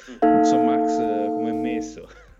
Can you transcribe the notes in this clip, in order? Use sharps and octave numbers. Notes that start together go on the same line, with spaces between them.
A#3 D#4 A4 F5